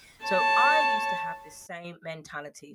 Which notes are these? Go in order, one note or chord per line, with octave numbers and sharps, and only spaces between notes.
C#5 A5